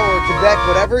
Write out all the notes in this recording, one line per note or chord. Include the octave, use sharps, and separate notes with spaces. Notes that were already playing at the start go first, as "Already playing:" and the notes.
Already playing: D#4 F#4 D#5 C#6
F4 A#4 C#5
E6
D#6
D6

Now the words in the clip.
or Quebec, whatever.